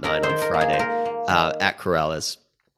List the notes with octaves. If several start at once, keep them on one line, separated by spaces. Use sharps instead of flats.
D#3 A#4
C5
D#3
A#4
A#3
G#4
C5
A#3 A#4
A#3
D#3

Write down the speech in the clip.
nine on Friday at Corales.